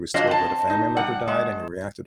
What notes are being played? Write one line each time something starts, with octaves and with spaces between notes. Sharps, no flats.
F2 F#3 D4 F4 D#5
C4 A5
D#4
G3 F#5
G#3